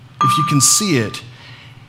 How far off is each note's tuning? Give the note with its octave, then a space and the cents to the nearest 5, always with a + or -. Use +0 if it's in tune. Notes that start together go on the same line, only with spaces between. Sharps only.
D6 +25